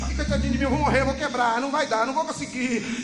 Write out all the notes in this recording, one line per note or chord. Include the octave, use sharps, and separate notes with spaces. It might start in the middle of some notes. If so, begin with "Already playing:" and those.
Already playing: C2
C#2 C3 G#3
A3
A#3
D4
C#2 C3 C#4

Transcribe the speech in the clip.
Ai, coitadinho de mim, vou morrer, vou quebrar. Não vai dar, não vou conseguir.